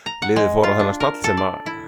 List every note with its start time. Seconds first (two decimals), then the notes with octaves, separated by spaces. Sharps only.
0.06 A#5
0.22 F#5
0.36 G#3
0.63 F4
0.79 D4
1.00 A#4
1.24 A4
1.37 D5
1.66 E4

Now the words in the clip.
liðið fór á þennan stall sem, að,